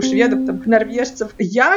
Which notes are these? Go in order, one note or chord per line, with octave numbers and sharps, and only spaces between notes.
C4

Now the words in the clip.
шведов, там, норвежцев, я